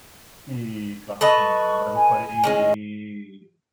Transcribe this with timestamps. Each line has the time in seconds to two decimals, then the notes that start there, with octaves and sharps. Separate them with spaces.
1.21 A4 B4 D#5 C#6
1.95 G#5
2.44 D#3 G#3 C#4